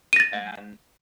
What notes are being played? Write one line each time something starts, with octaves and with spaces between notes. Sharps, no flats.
A6 A#6 D#7